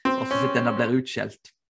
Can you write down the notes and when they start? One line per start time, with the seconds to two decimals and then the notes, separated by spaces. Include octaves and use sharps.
0.05 C4
0.31 C#4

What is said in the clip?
og så sitter en og blir utskjelt.